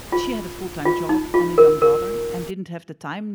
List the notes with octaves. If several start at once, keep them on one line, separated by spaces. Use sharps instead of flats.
F4
F4
D#4
F4
A#4
A#4